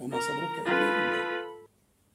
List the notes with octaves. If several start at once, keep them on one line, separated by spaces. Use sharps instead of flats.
A#4 A#5
F4 A4 B4 B5